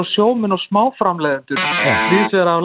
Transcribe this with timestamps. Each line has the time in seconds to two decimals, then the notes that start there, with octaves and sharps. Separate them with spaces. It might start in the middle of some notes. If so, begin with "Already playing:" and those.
1.57 F#3
1.64 D3
1.71 F3
1.78 G#2
1.85 A2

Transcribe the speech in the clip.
og sjóminn og smáframlegendur Já. viðsvegar á